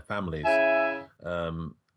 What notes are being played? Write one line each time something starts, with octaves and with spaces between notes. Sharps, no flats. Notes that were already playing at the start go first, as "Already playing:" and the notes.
C#3 E4 E5 G#5